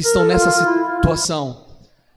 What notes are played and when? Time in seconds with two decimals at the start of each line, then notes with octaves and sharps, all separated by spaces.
0.05 A#4
0.18 A4
0.32 F4
0.46 F4
0.66 E4
0.86 F4
0.99 E4